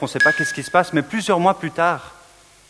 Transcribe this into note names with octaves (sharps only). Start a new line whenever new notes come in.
G#6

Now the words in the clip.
On ne sait pas qu'est-ce qui se passe, mais plusieurs mois plus tard,